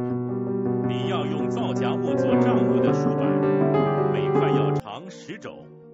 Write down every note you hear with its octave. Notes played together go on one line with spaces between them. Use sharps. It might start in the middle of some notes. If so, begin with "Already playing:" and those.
Already playing: B2
B2
G3
G3
B2
B2
G3
G3
B2
B2
G3
G3
C#4
B2 C4
B2 B3
A#3
G3
G3
C4
D3 C#4
D3
C#4
G3 D4
G3
D3 E4
G#4
D3
G4
G3 F#4
G3
G4
D3 G#4
D3